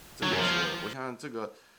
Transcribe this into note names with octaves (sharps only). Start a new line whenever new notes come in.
F#3
F#2
F3